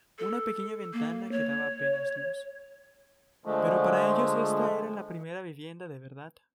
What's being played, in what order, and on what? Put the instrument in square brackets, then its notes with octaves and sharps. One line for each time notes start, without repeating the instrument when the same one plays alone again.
[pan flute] A4
A#3
C#5
[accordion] D3 F3 G#3 A3